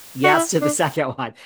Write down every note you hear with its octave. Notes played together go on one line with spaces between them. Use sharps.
F#4
E4
D4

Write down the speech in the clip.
Yes to the second one.